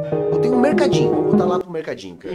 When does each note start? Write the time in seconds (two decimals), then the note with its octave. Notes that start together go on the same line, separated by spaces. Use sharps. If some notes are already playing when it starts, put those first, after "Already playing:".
Already playing: D#3 D5
0.12 D#3 G#4
0.32 D#3 G#4
0.52 B3 F#4
0.72 G#3 F4
0.93 D#3 A#4
1.05 F#4
1.13 D#3 G#4
1.33 G#3 F#4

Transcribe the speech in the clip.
eu tenho um mercadinho, vamos voltar lá pro mercadinho, cara.